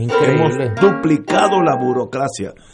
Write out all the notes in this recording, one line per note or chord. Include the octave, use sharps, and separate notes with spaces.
B3 C4 A4 A#4 C5
A#3 C#4
G3 A#3 C4 D#4 G4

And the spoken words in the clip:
Hemos duplicado la burocracia.